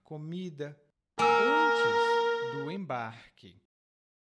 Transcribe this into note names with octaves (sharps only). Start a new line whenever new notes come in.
A#3 A#4 G#5 E6